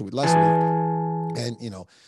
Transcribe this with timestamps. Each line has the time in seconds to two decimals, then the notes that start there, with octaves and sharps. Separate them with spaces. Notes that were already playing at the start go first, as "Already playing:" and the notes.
0.23 E3 G#4 G#5 A5